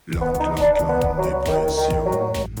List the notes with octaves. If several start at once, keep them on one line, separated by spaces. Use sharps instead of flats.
B3
D#4
D4
B3
F#3
D#3
D#3
F#3